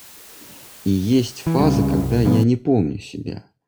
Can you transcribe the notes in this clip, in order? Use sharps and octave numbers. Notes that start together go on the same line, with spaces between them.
E3
C#2 C#3 G3
C2
B2 F3 B3